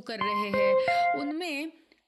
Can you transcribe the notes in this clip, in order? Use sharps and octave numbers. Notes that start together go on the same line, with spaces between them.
C6
C5
F5